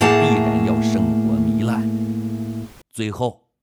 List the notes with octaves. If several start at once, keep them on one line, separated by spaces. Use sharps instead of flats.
A2 A3 A#3 G#4 F#5 A5